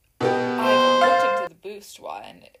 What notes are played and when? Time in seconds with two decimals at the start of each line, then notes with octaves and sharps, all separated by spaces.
0.20 B2 B3 G4
0.63 C5
1.01 F5 A6